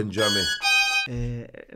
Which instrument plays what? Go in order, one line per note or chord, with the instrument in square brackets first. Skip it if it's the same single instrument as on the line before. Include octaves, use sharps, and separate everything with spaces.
[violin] F#6 G#6
G5 D#6